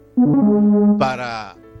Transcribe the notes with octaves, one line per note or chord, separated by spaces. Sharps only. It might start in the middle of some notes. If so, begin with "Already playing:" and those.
B3
D3
C#4
G#3